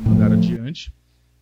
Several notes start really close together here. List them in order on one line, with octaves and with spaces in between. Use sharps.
A2 A3 F3